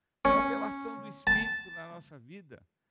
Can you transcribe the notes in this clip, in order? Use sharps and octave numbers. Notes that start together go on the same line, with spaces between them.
C#4
A5